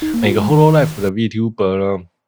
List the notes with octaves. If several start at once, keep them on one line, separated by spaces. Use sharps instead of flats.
D#4
A#3
F4
G#3
D#3